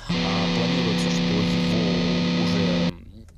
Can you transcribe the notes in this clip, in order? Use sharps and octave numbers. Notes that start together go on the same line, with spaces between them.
F3 B3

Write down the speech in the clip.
А, планируется, что его уже